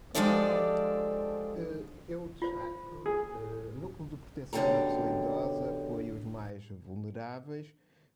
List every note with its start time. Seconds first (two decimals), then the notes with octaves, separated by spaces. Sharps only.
0.15 F3 G#3 D4 G4 A4 D5
2.42 F4 C5
3.06 G#4
4.53 F#2 B2 D3 G4 G5 A#5